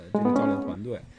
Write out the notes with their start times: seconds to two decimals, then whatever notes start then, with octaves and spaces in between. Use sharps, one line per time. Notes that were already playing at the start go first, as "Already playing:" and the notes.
0.15 G#3
0.25 B3
0.36 C#4